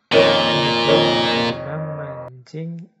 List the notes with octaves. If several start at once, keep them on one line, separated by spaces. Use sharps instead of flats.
F2 A#2 D#3 C#4 A#4 C#5
F2 D#3 C#4 A#4 C#5